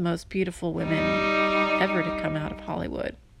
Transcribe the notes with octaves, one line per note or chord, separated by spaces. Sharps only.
G3 D#4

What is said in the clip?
most beautiful women ever to come out of Hollywood,